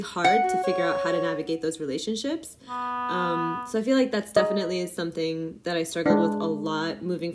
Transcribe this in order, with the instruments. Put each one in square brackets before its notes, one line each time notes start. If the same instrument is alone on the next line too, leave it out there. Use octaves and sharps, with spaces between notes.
[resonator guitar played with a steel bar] F#5
[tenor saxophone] F#4
C#5
[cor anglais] B3
[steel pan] D#5
G#3 D4